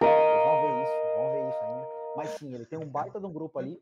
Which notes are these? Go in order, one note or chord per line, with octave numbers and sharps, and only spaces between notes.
A#4 D#5 F5